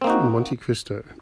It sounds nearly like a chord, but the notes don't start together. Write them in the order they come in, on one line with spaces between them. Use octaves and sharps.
C4 A#3 D#4 F#4